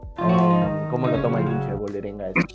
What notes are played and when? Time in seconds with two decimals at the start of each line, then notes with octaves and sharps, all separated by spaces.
0.18 F3 F4
0.29 F#4
0.40 F4
0.50 D#4
0.62 D#3
1.04 C#3 D#4
1.14 C#4
1.25 F#3
1.36 F3
1.46 F#3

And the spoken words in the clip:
Em, ¿Cómo lo toma el hincha de Bolerenga?